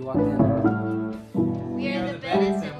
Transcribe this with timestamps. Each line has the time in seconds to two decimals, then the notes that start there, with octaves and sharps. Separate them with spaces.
0.14 A1 D4 B4
0.39 G#1 A2 C3 C#5 E5
0.64 A2 G3 F#5 F6
1.34 G2 B2 E3
2.31 G3 G#3 G4 E5 F#5